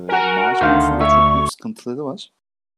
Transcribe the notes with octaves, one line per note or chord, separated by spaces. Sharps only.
F#4 A#4 G#5
D2 D#3 F5 F#5 C6
E5 C#6